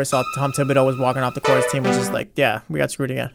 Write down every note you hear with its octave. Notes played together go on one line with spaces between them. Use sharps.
D#6 E6
A4 B4 D5 D#5
G3 B3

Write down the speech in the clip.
I saw Tom Thibodeau was walking off the court. His team was just like, yeah, we got screwed again.